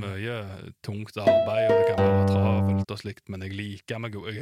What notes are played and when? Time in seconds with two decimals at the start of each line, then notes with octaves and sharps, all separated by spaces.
1.27 E5
1.69 A#4
1.98 G2